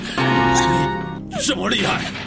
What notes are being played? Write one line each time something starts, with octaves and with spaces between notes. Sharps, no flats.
C3 F4 F#4 A4 G#5 A#5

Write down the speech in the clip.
你这么厉害，